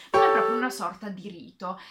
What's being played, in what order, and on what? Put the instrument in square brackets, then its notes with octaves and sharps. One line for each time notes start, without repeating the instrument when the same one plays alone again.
[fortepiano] G4 C#5 [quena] A4